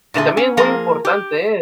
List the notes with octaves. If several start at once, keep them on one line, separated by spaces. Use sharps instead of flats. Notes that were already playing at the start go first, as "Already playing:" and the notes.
A#2 D3 A3 G#4
C#4
F3 A#3 G#4 A#4
G4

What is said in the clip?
que también es muy importante. ¿eh?